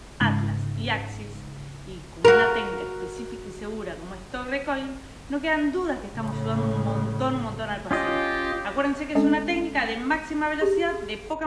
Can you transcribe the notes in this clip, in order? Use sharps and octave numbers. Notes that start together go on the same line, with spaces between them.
G#2 C#3
F#4 A#4
A2 C#3
C#4 F4 G4 D#5
G#3 C#4 D4 A4
G4 G#4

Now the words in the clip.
Atlas y Axis, y como una técnica específica y segura como es TOC Recoil, no quedan dudas que estamos ayudando un montón, un montón al paciente. Acuérdense que es una técnica de máxima velocidad, de poca